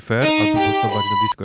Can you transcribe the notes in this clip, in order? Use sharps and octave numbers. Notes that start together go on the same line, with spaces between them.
D#4
G4
B5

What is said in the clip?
fair, aby głosować na Disco